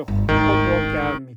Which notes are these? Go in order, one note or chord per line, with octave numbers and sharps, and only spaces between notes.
G1
D1 G#1 D#3